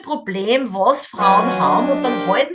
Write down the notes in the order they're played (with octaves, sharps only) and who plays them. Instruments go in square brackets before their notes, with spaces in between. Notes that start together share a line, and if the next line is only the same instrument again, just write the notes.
[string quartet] F#3 [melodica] C#4 F4 F#4 [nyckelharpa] B4 G#5 [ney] D#5
[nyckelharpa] D4 [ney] D#5
[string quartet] G4 [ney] A#4 [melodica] C5